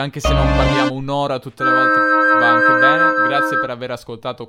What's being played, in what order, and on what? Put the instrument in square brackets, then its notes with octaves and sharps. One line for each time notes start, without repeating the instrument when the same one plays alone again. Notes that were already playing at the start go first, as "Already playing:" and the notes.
[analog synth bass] B1 [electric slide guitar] C#3 C#5 D#5 [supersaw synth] D4 C5
[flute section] D#4 C5 E6 G6